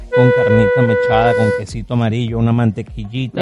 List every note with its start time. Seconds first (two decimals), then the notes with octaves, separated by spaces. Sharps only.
0.13 B4
0.49 B4
0.87 B4
1.23 B4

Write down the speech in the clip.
con carnita mechada, con quesito amarillo, una mantequillita.